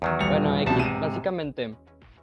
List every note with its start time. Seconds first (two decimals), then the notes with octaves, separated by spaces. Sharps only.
0.02 E2 D#3 F#3
0.20 D#1 G3 F7
0.66 C2 B2 F3 A5
0.79 G#2 C3 D#7 E7